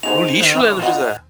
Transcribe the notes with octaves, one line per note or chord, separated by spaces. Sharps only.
D#4 G#4 C5 F7
F4 F#4 D#5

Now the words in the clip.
No lixo, Não. Leandro José.